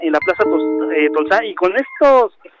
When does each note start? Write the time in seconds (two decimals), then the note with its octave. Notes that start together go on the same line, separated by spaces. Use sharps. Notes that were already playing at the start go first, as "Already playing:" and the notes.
0.22 C7
0.41 D#4 A4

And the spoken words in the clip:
en la Plaza eh, Tolsá y con estos